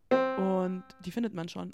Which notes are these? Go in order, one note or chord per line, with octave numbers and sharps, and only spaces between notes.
C4